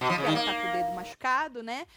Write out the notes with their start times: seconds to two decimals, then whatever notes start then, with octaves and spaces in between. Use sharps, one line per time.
0.01 B2
0.10 F3
0.18 C#3
0.27 D#3
0.35 A#3